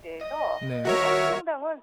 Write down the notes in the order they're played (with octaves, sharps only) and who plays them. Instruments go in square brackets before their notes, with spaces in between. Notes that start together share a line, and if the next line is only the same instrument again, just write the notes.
[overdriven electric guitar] D#5
[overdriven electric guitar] D#3 G3 [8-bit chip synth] F#4 A#4 C#5 [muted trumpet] E5